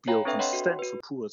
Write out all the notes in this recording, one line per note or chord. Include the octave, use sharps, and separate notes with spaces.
C#5 F5 G5 G#5 A#5 B5
C4 D4 A4 B4 E5 G5
C#5 D#5 F#5 G5 B5 C6
F#4
F#4 B4